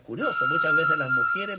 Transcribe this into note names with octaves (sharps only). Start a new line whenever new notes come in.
E6 F6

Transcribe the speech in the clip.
curioso, muchas veces las mujeres